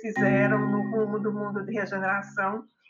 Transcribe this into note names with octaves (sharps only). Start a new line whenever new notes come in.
C#3 G#3 C4 F#4 G5 A#6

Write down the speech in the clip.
fizeram no rumo do mundo de regeneração.